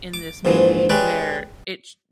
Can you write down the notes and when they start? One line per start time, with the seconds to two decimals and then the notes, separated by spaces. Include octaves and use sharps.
0.14 D6
0.45 A#1 G#2 E3 F3
0.89 G#3 C#4 G4 B4 D5